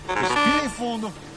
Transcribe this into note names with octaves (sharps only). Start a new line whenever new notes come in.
F#3
G#2
F#3
B2
D4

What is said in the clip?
Respirem fundo,